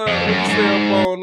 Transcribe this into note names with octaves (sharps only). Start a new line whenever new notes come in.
F2
F#2
G#2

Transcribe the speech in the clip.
Uh, what he say up on?